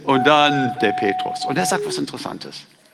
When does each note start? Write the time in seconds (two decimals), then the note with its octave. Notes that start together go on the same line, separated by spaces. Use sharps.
0.13 F#5
0.41 F#5
0.76 F#5
1.41 F#5
1.56 F#5
1.72 G#4
1.88 F#4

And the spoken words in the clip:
Und dann der Petrus. Und er sagt was Interessantes.